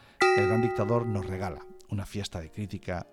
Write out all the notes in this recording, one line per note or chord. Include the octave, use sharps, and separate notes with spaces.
F#4 G5 D#6 F6 B6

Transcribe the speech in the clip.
el gran dictador nos regala una fiesta de crítica,